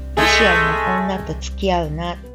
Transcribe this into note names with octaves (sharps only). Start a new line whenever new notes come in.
G#3 A3 G#4